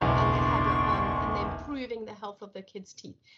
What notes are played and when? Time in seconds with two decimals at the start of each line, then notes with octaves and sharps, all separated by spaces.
0.01 F#1 B1 E2 D4 C6 C#6